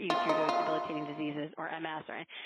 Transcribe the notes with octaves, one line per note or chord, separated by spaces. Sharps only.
F4
D#4
F4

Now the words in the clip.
you through those debilitating diseases or MS, or,